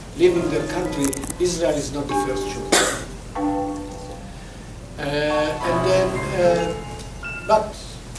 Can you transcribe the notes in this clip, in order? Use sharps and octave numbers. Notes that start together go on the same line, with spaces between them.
D#3 C#4
F4
A5
B4
D4 G4
D4 B4 F5 G5 A5 C#6
F#5 A5 C#6
A#1 B2 C#4 E4 B5
C#2 C7
A4 G#5
F7
F6 E7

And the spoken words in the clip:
leaving their country, Israel is not the first choice. Uh, and then, uh, but